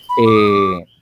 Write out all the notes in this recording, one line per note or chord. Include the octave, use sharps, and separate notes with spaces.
B5
D6
D#6
D6